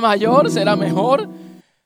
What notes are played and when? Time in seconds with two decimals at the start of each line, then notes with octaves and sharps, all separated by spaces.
0.23 D#3 E3 F#3 B3
0.65 D#3 F#3 B3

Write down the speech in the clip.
mayor, será mejor